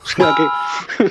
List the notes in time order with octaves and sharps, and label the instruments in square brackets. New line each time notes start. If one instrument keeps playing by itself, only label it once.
[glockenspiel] G#5 B5 E6 F6